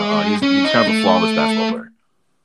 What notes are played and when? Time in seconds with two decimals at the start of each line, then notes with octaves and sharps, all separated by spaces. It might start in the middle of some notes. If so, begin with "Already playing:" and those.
Already playing: G#3
0.42 C#4
0.64 D#4
0.87 A3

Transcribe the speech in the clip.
Uh, he's he's kind of a flawless basketball player.